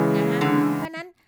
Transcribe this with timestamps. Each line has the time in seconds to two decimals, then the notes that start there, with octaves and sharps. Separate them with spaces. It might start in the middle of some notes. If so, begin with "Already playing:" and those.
Already playing: C#3 E3 G#3
0.41 D3